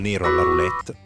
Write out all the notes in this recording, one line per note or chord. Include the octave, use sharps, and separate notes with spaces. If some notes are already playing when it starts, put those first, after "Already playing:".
F#4 B4 C#6 D6 E6 A#6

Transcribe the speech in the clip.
nero alla roulette